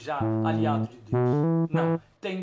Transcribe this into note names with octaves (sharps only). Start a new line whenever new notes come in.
A2
B2
D3
E3
E3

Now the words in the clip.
já aliado de Deus. Não, tem